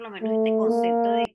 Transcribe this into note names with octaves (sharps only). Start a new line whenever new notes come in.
A3
A#3